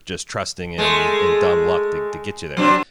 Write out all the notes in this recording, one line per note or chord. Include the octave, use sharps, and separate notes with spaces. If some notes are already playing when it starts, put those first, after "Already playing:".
G#3 A3
F#3 C4 D4